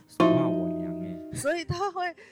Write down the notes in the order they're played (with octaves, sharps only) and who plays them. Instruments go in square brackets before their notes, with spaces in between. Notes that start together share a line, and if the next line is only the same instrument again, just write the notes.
[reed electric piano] F3 [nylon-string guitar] D#4 [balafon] E4 C6 [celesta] F#4 E5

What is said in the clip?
哇，我娘哎！所以他会